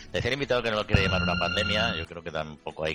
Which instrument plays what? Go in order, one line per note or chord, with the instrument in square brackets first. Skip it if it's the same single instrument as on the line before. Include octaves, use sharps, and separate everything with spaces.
[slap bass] F2 F3 F#3 [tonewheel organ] F6